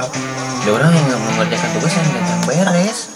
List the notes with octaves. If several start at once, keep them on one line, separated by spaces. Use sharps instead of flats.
C3
B2
C3
B2
C#3
C3
E3
F3
E3
F3
E3
G3
F#3
F3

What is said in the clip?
ada orang yang nggak mau ngerjakan tugas yang gancang beres